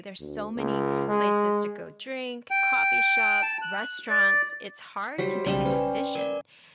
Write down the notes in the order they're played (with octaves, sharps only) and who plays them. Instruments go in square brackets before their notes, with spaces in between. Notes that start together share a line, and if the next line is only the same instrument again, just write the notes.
[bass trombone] D2
C#2
G#3
[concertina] G5
A5
F#6
D5
[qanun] F#3 G3 C5 [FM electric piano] C#5 [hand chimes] B6
[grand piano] B1 C#3 E7 [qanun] G3 B5 [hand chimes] D5 G5
[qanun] C#4 [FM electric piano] B4 [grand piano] C5
[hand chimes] A#4 D5 [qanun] G#5